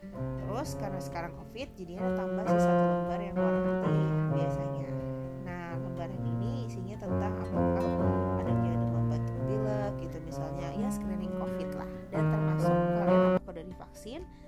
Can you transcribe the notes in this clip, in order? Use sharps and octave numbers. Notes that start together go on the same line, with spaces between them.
C3
C#3
F#3
F3
F#3
D#3
C#3
C3
C3
A#2
F#2
F2
F#2
A#2
A#2
C3
C#3
G#3
F#3
D#3
F3
F#3